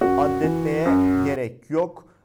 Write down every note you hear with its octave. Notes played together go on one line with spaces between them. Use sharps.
F#2 F#4
E3
F#2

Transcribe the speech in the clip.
addetmeye gerek yok.